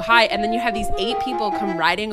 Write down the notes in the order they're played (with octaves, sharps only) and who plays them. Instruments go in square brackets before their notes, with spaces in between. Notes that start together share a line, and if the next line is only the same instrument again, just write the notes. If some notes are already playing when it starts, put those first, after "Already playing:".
Already playing: [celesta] E5
[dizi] F4
[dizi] E4 [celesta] F5
[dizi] F4
G4
G#4
A#4
[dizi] G#4 [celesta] G5
[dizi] F4 [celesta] G#5
[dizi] E4 [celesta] G5
[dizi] E4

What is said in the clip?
high, and then you have these eight people come riding